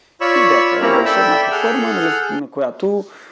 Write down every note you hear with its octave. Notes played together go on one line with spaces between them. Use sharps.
F4 C#5 D5 B5 C#6 E6
A#3 C4 C#4 E4 G4 A#5
A4 D5 E5 G5 B5 E6
G#4 A4 F#5 F6 G6